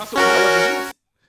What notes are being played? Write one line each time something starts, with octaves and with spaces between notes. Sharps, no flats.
C#4 F#4 A#4